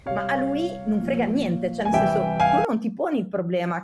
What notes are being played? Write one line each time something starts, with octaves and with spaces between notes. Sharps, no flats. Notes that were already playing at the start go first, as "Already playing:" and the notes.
C3 G3 C#5 F5
A#2 F3
G#5
C3 E3 G3 E5 G5
F5 G#5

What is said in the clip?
ma a lui non frega niente, cioè nel senso tu non ti poni il problema